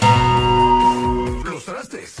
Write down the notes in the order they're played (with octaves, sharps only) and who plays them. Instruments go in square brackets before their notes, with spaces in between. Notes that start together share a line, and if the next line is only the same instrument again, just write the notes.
[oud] B2 [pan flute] A#5